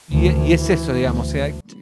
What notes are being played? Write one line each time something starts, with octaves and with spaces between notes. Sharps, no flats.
D2 D#3
E3
D2